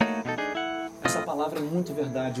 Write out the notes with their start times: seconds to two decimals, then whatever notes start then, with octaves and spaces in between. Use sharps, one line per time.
0.01 A3 A#3 D#4 F#4 C#5 D#5
0.25 B2 B3 D#4 A4
0.38 D4 D#4 G#4
0.55 E4 F#5
1.05 A2 C4 F4 D#5